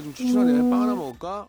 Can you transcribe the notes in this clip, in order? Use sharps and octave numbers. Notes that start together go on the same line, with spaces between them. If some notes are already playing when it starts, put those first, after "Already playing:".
B3